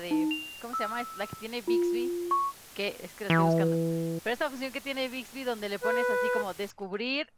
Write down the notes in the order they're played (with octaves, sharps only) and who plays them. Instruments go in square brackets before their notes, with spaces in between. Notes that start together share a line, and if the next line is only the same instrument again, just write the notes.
[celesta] D#4
F7
E6
F4
C#6
[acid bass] E3
[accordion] B4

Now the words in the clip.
de. ¿Cómo se llama? La que tiene Bixby. Que es que la estoy buscando. Pero esta función que tiene Bixby donde le pones así como descubrir,